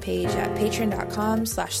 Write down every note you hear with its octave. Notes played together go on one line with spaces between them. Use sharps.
B2 F3 G#3 G4